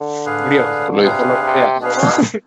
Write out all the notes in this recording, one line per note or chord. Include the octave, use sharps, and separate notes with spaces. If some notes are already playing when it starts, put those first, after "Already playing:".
Already playing: D3
D4 G#4 B4 F5
C3 D4 G#4 B4 F5
C3
B2 D4 G#4 B4 F5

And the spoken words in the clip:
murió, lo por lo que sea. Y luego